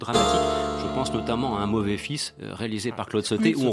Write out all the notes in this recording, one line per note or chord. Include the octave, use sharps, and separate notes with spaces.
D2 A3 F4 G#4 A#4 D6